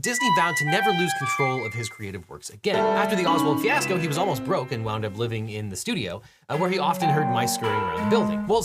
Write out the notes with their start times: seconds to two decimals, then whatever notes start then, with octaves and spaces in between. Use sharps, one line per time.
0.05 B6
0.19 B5
0.39 B6
0.66 G5
0.83 G5
1.07 G#6
1.21 D6
1.38 C7
2.73 G3 A3 A4
3.26 D#3 C#4 B5 F#7
3.69 C#2 B6 E7
4.15 C4
6.53 F#3
7.02 A#2 G5
7.64 A4 A#4 A5 B5
7.97 G#3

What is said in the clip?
Disney vowed to never lose control of his creative works again. After the Oswald fiasco, he was almost broke and wound up living in the studio, uh, where he often heard mice scurrying around the building. Walt